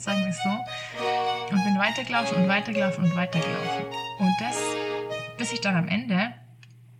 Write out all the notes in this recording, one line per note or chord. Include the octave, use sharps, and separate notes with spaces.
D#5
F#5
D#5
A#3 F#4 D#5
F#5
G#5
A#5
C#4 G#4 G#5
C#5
C#5
A#3 C#4 G#4 D#5
F#5
A#5
G#5
A#3 D#4 G#4
D#5
A#4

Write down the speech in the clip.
sagen wir es so, und bin weitergelaufen und weitergelaufen und weitergelaufen. Und das, bis ich dann am Ende